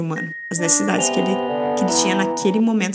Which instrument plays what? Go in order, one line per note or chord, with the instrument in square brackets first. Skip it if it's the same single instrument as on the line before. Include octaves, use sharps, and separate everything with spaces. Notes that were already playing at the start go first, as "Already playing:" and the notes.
[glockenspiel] A#6
[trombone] D4
[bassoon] C3 [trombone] B3 [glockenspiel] G#5 F7 G7
[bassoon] D3
[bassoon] E3 [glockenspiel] A#5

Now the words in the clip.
humano, as necessidades que ele, que ele tinha naquele momento